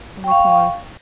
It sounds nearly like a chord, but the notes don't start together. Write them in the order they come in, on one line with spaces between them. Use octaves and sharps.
G5 C#6 F5